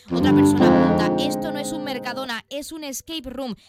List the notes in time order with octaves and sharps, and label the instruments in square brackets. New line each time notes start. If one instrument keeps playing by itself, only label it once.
[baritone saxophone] F2
[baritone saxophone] G2 [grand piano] D3
[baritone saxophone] F2 [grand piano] G#3 C4 D#4